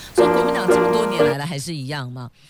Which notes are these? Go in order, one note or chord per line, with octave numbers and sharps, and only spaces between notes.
F3 A#3 D4
F3 A#3 D4
A#3 D4